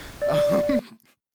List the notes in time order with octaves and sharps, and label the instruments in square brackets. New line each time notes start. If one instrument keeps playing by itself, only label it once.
[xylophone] D5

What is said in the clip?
Um,